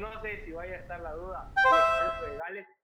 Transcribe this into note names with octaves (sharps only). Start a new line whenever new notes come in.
G5
C5
E5